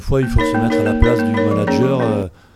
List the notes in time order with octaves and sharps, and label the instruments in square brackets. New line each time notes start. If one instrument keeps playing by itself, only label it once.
[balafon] A#3
D#4 A#4 C#5
A#3
D#4 A#4 C#5
A#3
D#4 A#4 C#5
A#3
D#4 A#4 C#5
F3
A#3 C#4 G#4 C#5
F3
A#3 C#4 G#4 C#5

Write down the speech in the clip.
fois, il faut se mettre à la place du manager, euh,